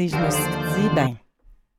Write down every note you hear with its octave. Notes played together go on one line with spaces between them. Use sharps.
D#2 D3 F3 A#4 C5
C5 D5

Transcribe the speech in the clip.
et je me suis dit, ben,